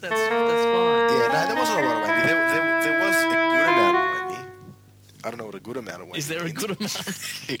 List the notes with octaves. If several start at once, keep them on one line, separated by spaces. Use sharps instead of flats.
A3
A#3
C#4
D#4
D4
D#4
E4
F4
F#4